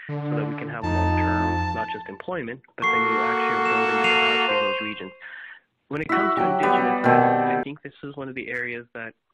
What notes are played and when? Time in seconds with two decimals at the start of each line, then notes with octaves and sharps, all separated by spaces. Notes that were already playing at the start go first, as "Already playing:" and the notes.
0.09 D3
0.83 F2 D#4 A5
2.82 A#3 F#4 A4 C#6 C7
3.66 E7
4.04 C7 D#7 F7
4.48 C5
6.09 E4 F#4 E5
6.37 F#3 G4
6.63 G3 B3
7.04 B2 D#3 C4